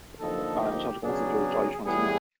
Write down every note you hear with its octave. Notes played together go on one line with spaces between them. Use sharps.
D3 F3 A#3 D#4 A4
G4
C#3 F#3 B3 D4 G#4
A2 E3 G3 B3 G#4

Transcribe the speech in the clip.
啊，那当然上市公司就是兆易创新嘛，